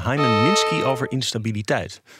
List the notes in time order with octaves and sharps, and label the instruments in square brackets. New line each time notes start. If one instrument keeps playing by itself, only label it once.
[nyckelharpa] A4 D#5